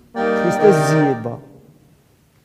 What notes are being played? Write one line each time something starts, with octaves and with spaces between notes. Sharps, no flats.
G3 A#3 D#4 A#4 D5 G5
C3 D#3 D#4 A#4 D5 G5